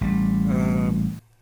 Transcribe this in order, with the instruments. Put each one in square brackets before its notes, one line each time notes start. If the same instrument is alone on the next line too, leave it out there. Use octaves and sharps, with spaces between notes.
[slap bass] A1 G3